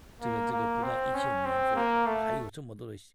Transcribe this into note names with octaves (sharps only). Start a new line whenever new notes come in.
A#3
A#3
C4
C#4
C4
A#3
A3